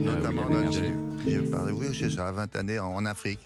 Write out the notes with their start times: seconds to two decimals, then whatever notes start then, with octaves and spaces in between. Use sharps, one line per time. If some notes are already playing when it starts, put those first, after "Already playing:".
Already playing: D3 A3 D#4
0.48 D3 A3 D#4
1.24 C3 D#3 A3
1.99 C3 D#3 A3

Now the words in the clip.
euh, Notamment en. Algérie. J'ai parlé, oui, c'est ça, 20 années en, en Afrique.